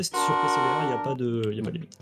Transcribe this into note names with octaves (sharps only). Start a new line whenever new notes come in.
D4 F#4 A#4 C6